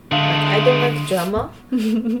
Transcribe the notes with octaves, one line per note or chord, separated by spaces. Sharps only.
D3 G#3 A3 F5